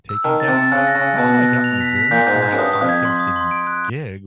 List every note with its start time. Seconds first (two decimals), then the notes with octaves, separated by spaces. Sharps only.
0.09 E6
0.25 D#3 A5
0.40 A6
0.48 C3
0.56 A6
0.72 C#3 F#6
0.87 A#6
0.95 C#3
1.03 A#6
1.18 B2 F#6
1.34 A#6
1.49 F#6
1.64 F7
1.80 B6
1.96 B6
2.11 A#2 G6
2.27 G#2 G6
2.42 G#2 G6
2.53 F#2
2.58 G2 D#6
2.73 D#6
2.81 F2
2.89 G#6
3.05 C6
3.20 D#6
3.36 C6
3.51 D7
3.67 F#6